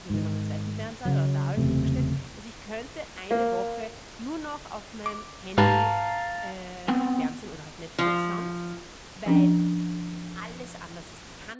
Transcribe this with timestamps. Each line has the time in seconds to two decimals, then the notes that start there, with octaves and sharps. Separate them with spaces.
0.10 G#2 D#3
1.05 C#3 F#3
1.57 F#1 E2 C3 A3
3.31 A#3
5.06 D6
5.58 G#2 G4 B4 F5 A5 A#5
6.88 B3 C4
7.99 F3
9.26 F3 C#4 D4